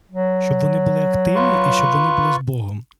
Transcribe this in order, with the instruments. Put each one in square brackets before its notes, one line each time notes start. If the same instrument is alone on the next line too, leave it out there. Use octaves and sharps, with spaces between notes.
[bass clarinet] F#3
[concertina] F4 B4 C#6